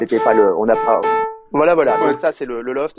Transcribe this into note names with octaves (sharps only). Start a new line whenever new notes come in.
A4
A4
A4
A4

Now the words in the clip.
C'était pas le. On n'a pas. Voilà, voilà. Donc ça, c'est le, loft.